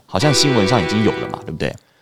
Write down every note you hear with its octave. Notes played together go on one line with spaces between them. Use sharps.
E4 F#4 G4 B4